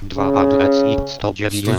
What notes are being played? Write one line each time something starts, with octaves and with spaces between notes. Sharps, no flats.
C#3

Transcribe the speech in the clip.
2 adres i 192,